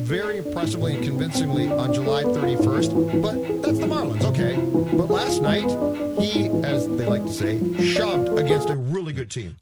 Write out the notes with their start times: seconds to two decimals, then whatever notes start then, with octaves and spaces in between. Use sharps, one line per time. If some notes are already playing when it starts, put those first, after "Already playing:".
Already playing: D4
0.09 A3
0.28 A4
0.45 D4
0.63 A2
0.80 B2
0.99 B3
1.16 C4
1.35 C4
1.53 D3
1.71 D4
1.89 D4
2.06 A3
2.24 B3
2.42 F4
2.59 A2
2.78 E3
2.95 E3
3.13 E3
3.32 C4
3.49 G#4
3.67 A2
3.85 F3
4.03 D4
4.21 C3
4.39 F3
4.57 E4
4.74 E3
4.92 E3
5.10 G#4
5.28 F4
5.46 G#3
5.64 B3
5.81 D4
6.00 D4
6.17 G#3
6.35 A2
6.53 E3
6.72 D4
6.89 B3
7.07 G#3
7.25 E4
7.43 E4
7.61 F3
7.79 F3
7.96 D5
8.14 F4
8.32 A3
8.50 G#4